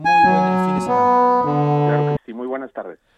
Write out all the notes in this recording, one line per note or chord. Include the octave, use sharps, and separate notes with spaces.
G#5
F#3
B3
D3